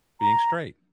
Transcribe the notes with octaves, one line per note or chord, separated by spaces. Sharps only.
A#5